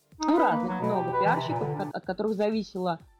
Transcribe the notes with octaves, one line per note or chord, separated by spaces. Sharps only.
D#4
B4
A#3
F#3
B2
G4
B4
E3
C3
A#2
D3
D4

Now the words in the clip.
ну, разных много пиарщиков, от которых зависело